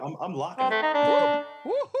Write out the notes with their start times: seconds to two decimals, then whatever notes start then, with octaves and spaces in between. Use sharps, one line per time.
0.59 C4
0.71 A3
0.82 D#4
0.94 D4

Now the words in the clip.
I'm, I'm locking it. Woo, woo,